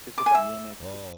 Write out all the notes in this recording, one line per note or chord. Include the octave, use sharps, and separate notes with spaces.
D6
G#5
E5